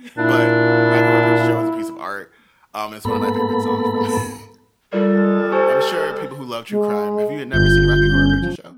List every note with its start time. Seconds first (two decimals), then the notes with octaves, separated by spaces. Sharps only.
0.18 A#2 D4 E4
3.05 G#2 A#3 B3 A4 B5
4.93 G3 F4 A4 A#4 D5
5.52 G4 C5 G#5 C#6
6.70 G#3
7.52 G1 F4 G6
8.11 C#4
8.41 F3